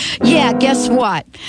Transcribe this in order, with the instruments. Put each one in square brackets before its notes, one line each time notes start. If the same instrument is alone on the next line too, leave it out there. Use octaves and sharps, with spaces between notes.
[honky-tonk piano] G2 D#3 G#3 C4 [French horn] B3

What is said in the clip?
Yeah, guess what?